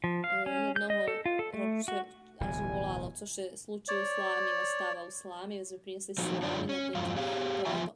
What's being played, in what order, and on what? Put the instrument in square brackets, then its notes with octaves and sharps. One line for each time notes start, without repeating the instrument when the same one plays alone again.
[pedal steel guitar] F3
F5
C#4
G6
D#5
A4
F4
A4
A3
F#4
[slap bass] D1 B1 E3 [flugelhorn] G#5
[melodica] C#5 D5
[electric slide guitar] F3 F#3 A3 C4 D#4 F#4
F#2 D3 F4 C#5 D5
C#4
F2 G#2 F#3 F4
G4 G#4 C#5 F5
E2 G#2 F3 F4 E5 G#5